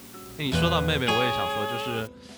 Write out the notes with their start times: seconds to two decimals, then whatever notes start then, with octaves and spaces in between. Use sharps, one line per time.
0.52 E2 A#2 B4
1.08 G#4 C#5 G5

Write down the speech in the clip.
那，你说到妹妹，我也想说，就是